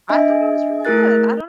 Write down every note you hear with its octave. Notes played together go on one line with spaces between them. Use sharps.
D4 D#5 E5 G#5
A3 E4 G#4 A#4 F#6 A6